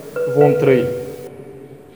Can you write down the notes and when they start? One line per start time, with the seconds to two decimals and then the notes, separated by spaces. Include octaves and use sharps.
0.16 B4
0.41 B4 F5
0.66 B4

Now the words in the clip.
vom trăi.